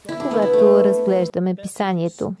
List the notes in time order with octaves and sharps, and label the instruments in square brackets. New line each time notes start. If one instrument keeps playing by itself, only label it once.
[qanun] E4
D4
B3
E4
A3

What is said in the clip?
когато разглеждаме писанието.